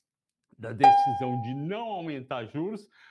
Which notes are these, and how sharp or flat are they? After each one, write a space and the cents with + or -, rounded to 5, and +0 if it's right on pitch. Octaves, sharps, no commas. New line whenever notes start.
G5 +40